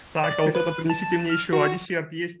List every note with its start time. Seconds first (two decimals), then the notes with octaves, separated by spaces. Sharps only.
0.24 D5
0.55 B4
0.90 A5
1.30 F6
1.53 F#4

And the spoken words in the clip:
Так, а вот это принесите мне еще. А десерт есть?